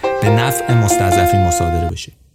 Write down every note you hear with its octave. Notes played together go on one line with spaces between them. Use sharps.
G4 C5
F4 A#4
F4
F4
F4